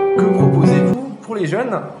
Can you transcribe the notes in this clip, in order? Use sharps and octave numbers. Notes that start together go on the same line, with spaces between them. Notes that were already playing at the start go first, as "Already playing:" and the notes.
Already playing: G4
F#3 B3
C#3
F#3 B3